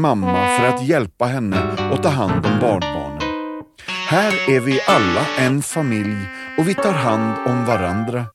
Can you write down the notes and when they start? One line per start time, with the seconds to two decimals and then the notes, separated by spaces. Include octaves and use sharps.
0.23 B3
1.52 G#2 G3 F#4 E5
1.77 G2 F#4 D5
2.28 A#1 D3 A3
2.44 A#2 D#3 G#3 C5 F5 G5
2.82 D4 D5 A#5
3.20 D#4 B4 C5
3.89 F#3
4.30 C#5
4.72 G#3
4.88 G3 C#4 D4 A4
5.72 C4
6.78 C#4 G4 A4 A#4 C#5
7.71 F5 G5 D6